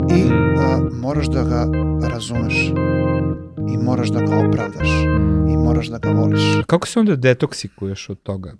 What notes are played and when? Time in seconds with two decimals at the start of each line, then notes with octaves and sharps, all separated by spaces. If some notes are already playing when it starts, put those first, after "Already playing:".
Already playing: F2 C3 D#3
0.10 F4
0.30 A#4
1.12 D#2 D#3
1.74 C5
2.04 C5
2.35 F2 C3 D#3 C5
2.55 A#4
2.76 C5
3.57 G#2 D#3
4.19 A#4
4.32 A#4
4.40 G#4
4.60 A#4
4.80 D#2 D#3 C5
6.03 G#2 D#3 A#4
6.33 A#4